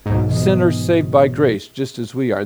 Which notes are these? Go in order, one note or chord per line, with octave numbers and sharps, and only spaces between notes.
B1 G#2
B2 E3 D#5